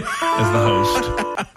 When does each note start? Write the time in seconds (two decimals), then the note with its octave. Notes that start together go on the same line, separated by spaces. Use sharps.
0.22 E4
0.32 A4
0.43 F4
0.54 D4
0.65 B4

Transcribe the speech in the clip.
as the host.